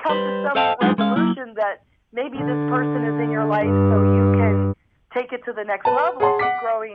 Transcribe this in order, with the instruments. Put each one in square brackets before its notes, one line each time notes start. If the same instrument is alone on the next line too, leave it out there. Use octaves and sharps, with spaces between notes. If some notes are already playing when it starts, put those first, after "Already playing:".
[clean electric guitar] G3 B4 C5
A4 C5 D#5 F5 G5 A5
F#3 G#3 D4 D#4 F4 G#4
G#3 C#4 F5
F#3 A#3 E4
[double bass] D3
G2
[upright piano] B4 A5
G#4 C#5 F#5 A5 C6
F#5 D6 B6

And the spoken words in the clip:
come to some resolution that maybe this person is in your life so you can take it to the next level and keep growing